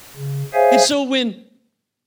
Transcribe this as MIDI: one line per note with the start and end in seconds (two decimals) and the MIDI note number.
0.16 0.43 49
0.54 0.83 68
0.54 0.83 72
0.54 0.83 73
0.54 0.83 76
0.54 0.83 77
0.54 0.83 80